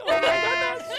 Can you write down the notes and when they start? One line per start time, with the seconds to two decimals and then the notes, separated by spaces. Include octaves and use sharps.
0.10 D#4 E5
0.21 D#4
0.26 E5
0.31 F4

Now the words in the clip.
Oh my goodness.